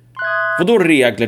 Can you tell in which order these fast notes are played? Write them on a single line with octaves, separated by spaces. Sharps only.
C6 F#6 E5 G#6 D#6